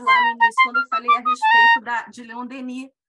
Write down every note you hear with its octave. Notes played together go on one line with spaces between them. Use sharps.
C6
B5
A#5
A#5
C6
F6
E6
D6
D#6
A5
A#5